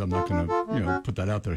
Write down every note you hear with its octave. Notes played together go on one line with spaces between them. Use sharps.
F4 A4
D4
F4 A4
A3
C#4 F#4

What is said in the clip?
I'm not going to, you know, put that out there.